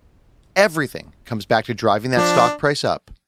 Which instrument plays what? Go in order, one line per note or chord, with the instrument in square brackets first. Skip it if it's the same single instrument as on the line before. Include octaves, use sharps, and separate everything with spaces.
[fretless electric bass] F3 [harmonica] D4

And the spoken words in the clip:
Everything comes back to driving that stock price up